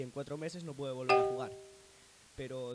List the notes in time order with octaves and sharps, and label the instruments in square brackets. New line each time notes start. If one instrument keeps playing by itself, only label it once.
[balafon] G4 D#5 F#5 G5